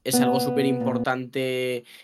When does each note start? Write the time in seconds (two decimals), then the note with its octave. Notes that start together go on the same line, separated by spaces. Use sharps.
0.13 A#2 B3
0.80 A#2